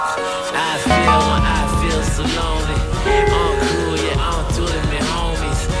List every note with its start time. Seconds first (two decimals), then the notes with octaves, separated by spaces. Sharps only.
0.90 D2 F3 G#3 D#5 F#5 C6
1.07 A5 D6 D#6
3.06 G4 G#4